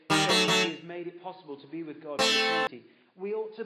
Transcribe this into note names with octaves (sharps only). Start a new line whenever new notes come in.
D#3 G3
F#3 A3
F#3 A3
A3 C4